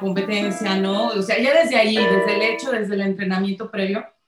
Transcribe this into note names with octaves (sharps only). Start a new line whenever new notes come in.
D4
E4 F5
D5
E4 A#4 D5 E5